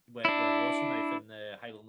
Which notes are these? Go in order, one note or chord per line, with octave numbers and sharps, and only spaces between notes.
D4 E4